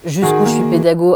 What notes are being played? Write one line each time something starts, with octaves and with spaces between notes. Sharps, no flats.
D#3 F#4 G#4
A#3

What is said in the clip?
Jusqu'où je suis pédago?